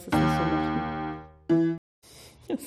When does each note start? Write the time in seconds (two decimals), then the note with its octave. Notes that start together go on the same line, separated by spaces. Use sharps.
0.12 D#2
1.49 E3